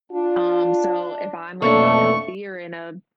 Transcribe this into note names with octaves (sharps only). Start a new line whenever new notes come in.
D4 F4
F2 B2 A3 A#3 C#4 D4 A4 C#6